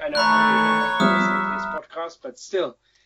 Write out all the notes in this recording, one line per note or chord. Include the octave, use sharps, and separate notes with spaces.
D#3 E3 A3 C#5 A#5 B5 C#6 F#6
F3 G3 B3 E5 D#6 F6